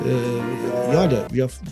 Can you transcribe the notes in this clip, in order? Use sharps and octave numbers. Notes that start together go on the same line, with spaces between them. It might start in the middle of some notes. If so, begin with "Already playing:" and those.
Already playing: G3 A#3 D4 F4
G3
A#3 D4 F4
A#2
B2 G3
B3 E4 A4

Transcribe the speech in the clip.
É, E olha, já,